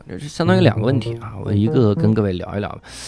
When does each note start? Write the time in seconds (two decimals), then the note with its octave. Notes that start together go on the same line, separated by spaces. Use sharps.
0.46 A2
0.54 A#2
0.61 A2
0.76 A2
0.91 A2
1.06 A#2
1.46 A2
1.67 D#3
1.97 E3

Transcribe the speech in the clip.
这是相当于两个问题啊，我一个个跟各位聊一聊。